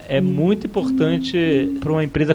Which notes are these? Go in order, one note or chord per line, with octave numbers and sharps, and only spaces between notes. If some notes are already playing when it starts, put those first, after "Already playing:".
F#3
A3
C4
C#4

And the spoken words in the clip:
É muito importante para uma empresa.